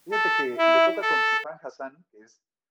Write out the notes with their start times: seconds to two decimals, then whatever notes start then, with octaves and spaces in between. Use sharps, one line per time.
0.11 A4
0.58 E4
1.02 A4